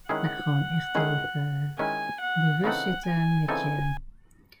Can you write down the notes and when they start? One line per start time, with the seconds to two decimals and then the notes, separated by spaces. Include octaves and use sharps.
0.09 D#3 G#3 C#4 E4 G#4 F#5
0.95 D#3 G#3 C#4 E4 G#4
1.79 D#3 G#3 C#4 E4 G#4 G#5
2.21 F#5
2.64 C#3 E3 C4 D#4 A4 F#5
3.06 G#5
3.48 C#3 E3 C4 D#4 A4 G#5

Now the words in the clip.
Nou, gewoon echt even bewust zitten met je.